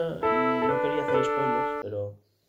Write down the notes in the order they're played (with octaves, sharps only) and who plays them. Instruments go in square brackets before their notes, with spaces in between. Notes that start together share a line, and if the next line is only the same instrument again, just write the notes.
[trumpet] E4 [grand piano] A4
[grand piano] A4
[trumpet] D4 [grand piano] B4
[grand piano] B4
A4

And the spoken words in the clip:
no quería hacer spoilers, pero...